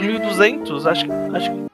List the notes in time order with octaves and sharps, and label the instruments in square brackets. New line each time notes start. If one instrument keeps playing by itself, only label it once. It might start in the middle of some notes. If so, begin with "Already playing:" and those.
Already playing: [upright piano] E4
[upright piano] A3 [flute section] E5
[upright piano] E4
A#4
[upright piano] D3 [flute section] F5
[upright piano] G3 [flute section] E5
[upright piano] A#3 [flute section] F5